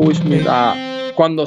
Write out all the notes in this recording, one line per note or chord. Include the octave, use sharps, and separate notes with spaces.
E3 F#3
C5 G5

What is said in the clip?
Will Smith Sí. a- cuando